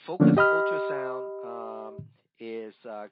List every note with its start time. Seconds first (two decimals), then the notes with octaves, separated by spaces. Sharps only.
0.20 D3 F3 A3 A#3 C#4 D4
0.37 G4 D#5 B5 F6